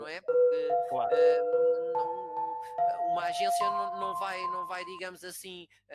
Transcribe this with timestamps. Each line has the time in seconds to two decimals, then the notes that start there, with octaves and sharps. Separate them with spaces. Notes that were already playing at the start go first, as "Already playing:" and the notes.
0.28 B4
0.70 F5
1.11 B4
1.53 B4
1.95 A5
2.37 A5
2.78 F5
3.19 F5
3.61 C6
4.02 C6
4.44 C6